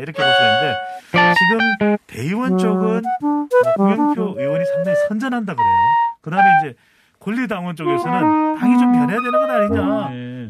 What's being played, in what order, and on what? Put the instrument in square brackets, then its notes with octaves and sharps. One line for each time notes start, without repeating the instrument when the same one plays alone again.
[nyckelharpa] C#5 F#5
[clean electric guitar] F3 D5 A5
A#5
G5
G#3
[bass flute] F#3
F#5
D4
B4
E5
G3
D4
F#3
C#5
D5
[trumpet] A#5
G5
[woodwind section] F4
B3
D#4
B3
D#6
D#5
F#2
C#4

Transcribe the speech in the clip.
이렇게 볼 수가 있는데 지금 대의원 쪽은 뭐 홍영표 의원이 상당히 선전한다 그래요. 그다음에 이제 권리당원 쪽에서는 당이 좀 변해야 되는 것 아니냐. 네.